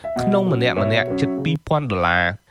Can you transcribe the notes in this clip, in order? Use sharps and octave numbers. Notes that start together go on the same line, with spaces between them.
E5
B2 D#5 F#5
F#3 C#4
B2 C#5 E5
F#3 C#4
C#3